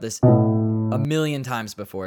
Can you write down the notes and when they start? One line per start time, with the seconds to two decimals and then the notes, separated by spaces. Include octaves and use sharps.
0.23 B2
0.28 A2